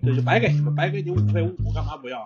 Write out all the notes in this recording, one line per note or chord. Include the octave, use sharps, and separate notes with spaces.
B2
D3
G#2
G#1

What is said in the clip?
对，就白给嘛，白给你五费五五，干嘛不要？